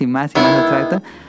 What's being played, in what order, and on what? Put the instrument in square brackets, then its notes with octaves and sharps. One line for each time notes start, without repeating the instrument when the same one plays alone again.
[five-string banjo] D#3 G#3 B3 E4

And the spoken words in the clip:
y más y más abstracto.